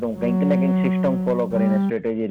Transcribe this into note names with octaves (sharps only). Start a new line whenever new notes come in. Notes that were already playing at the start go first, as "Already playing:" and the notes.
F#3
G3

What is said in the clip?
તો હું કંઈક ને કંઈક સિસ્ટમ ફોલો કરીને સ્ટ્રેટેજી